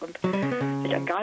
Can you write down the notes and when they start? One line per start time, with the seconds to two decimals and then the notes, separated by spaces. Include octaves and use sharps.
0.24 F#3
0.33 G3
0.42 C#3
0.51 B3
0.61 C#3